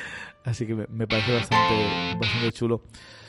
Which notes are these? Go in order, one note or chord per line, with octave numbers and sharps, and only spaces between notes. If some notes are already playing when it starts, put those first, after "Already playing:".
A2 G3
F2 A4 C5 C6
F3 G#3